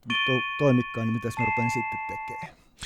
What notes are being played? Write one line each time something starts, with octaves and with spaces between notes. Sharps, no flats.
C#6 A6 D7 D#7 G7
A5 C7 E7